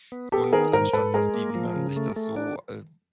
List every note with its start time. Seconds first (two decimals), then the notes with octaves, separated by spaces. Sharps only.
0.12 B3
0.32 B3 G4 A4
0.53 D#3 G#4 A#4
0.73 G#2 A#4 C5
0.93 G#2 A4 B4
1.14 G#3 G#4 A#4
1.34 A#3
1.55 F3
1.76 C#3
1.97 A3
2.16 A3
2.36 D4